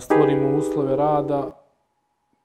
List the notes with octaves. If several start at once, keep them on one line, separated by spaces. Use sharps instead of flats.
D#4 G4 G#4 B4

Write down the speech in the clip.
stvorimo uslove rada